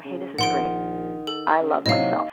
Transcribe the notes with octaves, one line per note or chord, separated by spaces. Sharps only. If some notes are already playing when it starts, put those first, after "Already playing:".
C#3
A#1 D#3 F#5 C6 D7
A4
C#3
D#2 C3 F#3 E4 D#5 F5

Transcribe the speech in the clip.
hey, this is great. I love myself.